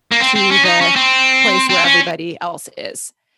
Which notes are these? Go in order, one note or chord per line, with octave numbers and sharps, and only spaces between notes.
A#3
C4
C4
C#4
D#4
C#4
C4
C4
C#4